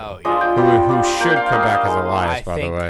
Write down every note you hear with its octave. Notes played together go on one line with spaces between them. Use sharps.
F3 G#3 D4 F4 D#5
G5
G3 C4 F4
G3 D4 F4
A#3 F4 G5
G5
F5
G3 A#3 D4 D#5
F5
D#5
G#3 D#4